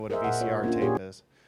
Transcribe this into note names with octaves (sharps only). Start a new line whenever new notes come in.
G#4 A#4 C5 D#5 E5
A#2 F#5
F4 C#5
A#3 C#4 D4 F4
A#2 D4 G4 G#4 C#5